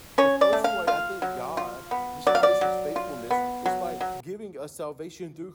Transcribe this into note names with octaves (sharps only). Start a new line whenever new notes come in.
C#4 C#5
D5
A3
F5
F4 F5
F#3
F4
B3
F#3 D5
F5
D5
F#3
F4
B3
F#3
F#3